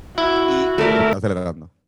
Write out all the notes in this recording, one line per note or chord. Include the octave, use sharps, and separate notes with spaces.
E4 F#4
A3 A#4 D5 E5